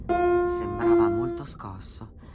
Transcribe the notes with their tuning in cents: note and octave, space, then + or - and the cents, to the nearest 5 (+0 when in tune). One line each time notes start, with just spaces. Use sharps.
F4 +15
F4 -30